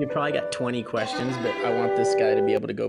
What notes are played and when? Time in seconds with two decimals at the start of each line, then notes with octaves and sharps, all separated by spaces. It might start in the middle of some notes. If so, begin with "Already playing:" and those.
Already playing: D5
0.09 B4
0.31 D5
0.97 B3
1.12 D4
1.29 E4
1.45 G4
1.62 B4
1.84 D5
2.05 D5
2.27 B4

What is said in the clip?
You probably got 20 questions, but I want this guy to be able to go